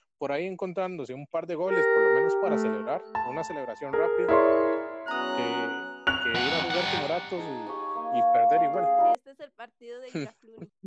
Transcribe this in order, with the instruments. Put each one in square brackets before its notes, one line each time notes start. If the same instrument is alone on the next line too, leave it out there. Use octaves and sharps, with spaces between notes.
[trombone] G4 [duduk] A#4
[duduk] A3
[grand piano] A5
G#4 A#4
E4 G#4 A#4 C#5 D5 C6
[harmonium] F#3 B3 C#4 [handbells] A#5 D#6 [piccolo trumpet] F#6
[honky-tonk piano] F#6 F7
[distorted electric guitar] F2 F#5
G3 F#5
[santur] D#4 G#4 A5
G4 C#5 D#5 G#5
A#3
D4 D5 F5
G#4
G3 D#4 F4